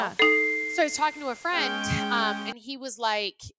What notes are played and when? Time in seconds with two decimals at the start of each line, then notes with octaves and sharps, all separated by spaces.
0.19 D#4 A4 C7
1.53 G#3 C#4 G5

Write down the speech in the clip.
Yeah. So I was talking to a friend, um, and he was like,